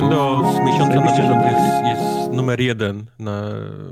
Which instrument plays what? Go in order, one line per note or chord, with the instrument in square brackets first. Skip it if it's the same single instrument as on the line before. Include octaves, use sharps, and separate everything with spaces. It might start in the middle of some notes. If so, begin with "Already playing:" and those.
[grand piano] C#3 [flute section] B5
[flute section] G#5 B5
A#5
B5
[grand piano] F3 G#3 [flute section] F#5 A#5
[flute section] F#5 A#5
[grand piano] C#3 [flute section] F5 G#5
[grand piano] F3 G#3
C#3
F3 G#3